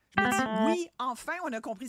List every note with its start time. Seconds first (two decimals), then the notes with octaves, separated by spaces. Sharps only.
0.18 G4
0.25 B3
0.32 G4
0.39 C4
0.46 A3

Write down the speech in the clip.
Je me dis, oui, enfin, on a compris.